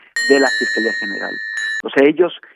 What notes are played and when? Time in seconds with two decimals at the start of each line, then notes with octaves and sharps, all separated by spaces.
0.16 A#6
0.46 A6
1.57 A6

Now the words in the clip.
de la Fiscalía General. O sea, ellos